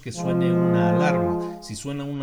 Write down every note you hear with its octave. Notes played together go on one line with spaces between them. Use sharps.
F3 G#3